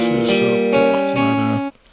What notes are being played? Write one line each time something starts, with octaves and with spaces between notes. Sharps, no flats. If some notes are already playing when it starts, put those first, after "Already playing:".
Already playing: A#2 E3
G3
C#4
C#4